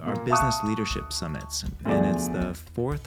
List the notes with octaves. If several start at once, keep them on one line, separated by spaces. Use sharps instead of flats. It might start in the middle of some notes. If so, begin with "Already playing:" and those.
A#2 A#3
E5 F5 A5 C#6 D#6 F#6
D2 B2 F3 G#4 D5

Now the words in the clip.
our business leadership summits, and it's the fourth